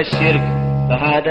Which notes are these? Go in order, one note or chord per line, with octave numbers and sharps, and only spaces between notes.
C#2